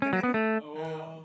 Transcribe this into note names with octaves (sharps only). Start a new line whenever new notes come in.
C#4
F#3
B3
A3